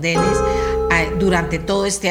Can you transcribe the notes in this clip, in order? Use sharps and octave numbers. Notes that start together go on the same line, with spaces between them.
D#1 C2 G#4 A4 C5 G#5 E6